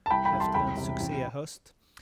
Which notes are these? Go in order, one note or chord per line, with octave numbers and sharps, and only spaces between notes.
A5
C2 G5 B5
G5 B5
C2
A5 C6
E1 G5 B5
C3
A1